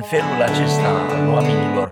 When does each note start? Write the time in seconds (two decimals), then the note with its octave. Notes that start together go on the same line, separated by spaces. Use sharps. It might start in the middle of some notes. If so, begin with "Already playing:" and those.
Already playing: G#3
0.16 F#3 B3 E4
0.48 D3 A3
0.78 G#3 B3
1.09 D3
1.40 G#3 B3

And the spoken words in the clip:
felul acesta al oamenilor